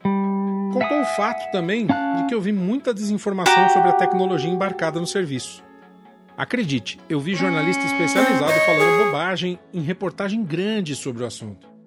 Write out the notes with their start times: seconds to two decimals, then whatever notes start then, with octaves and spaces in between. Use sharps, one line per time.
0.05 G3
0.81 E5 F#5 G#5 A5 D#6
1.89 C#4 F5 A5 F#6
3.46 F#4 G4 A#5
7.34 C#4
8.16 C4
8.47 C#5 D#5
8.79 G#4